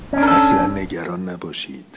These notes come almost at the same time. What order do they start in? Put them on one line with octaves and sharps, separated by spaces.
C#4 D4 A#4 A4